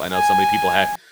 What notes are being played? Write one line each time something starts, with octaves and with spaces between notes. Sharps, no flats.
G#5